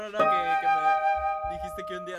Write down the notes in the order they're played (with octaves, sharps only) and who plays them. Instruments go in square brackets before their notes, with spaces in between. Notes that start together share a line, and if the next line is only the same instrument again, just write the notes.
[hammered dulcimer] D#5 [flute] G5